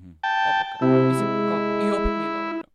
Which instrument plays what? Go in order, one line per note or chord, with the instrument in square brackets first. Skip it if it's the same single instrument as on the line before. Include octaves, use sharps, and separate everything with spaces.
[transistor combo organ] G5 A5
[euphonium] C3 [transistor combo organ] E4
[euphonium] G#3